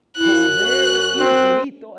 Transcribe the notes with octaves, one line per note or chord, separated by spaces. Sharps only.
F#2 E4 F#6
F#4
C4